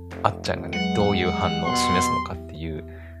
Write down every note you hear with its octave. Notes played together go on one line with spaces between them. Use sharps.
F1
F#3 G#3 F#5
B2 C6